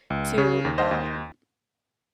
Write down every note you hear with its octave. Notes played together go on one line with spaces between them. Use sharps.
C#2
C#3 C#5
D#2
C5 D#5
D#2